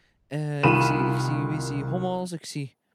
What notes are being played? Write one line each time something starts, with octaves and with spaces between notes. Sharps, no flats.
C2 D#3 F4 B5 D#7 E7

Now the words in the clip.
Eh, ik zie, ik zie, ik zie hommels, ik zie